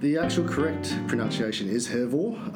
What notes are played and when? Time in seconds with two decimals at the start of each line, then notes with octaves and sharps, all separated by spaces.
0.23 A2 F#3 C4
0.57 F#2 F#3 A3 D4
0.90 A2 F#3 A#3 D4
1.24 D#3 G3 C4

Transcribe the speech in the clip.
The actual correct pronunciation is Hervor.